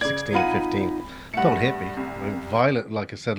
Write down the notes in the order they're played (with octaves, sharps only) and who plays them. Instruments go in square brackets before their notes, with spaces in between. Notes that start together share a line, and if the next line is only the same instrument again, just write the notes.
[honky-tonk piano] C#3 G#6 [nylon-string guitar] D5
[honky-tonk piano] G#1 B5 D#7 [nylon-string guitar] D#4 F4 F#5
[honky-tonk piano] G2 C#7 [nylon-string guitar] A3 F#5
[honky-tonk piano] C2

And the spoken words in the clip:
16, 15, don't hit me. I'm violent, like I said.